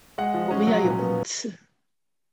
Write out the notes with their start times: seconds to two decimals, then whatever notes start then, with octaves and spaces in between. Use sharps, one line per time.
0.18 G#3 F#5
0.34 F3
0.51 C#4
0.67 F#3
0.83 A#2
0.99 B3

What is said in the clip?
我们要有恩赐。